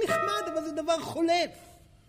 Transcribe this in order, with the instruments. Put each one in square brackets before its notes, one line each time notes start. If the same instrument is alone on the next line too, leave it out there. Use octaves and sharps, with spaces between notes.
[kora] D#5 E5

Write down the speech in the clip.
נחמד, אבל זה דבר חולף.